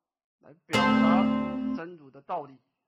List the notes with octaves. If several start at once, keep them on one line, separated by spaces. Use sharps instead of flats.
D2 C4 C5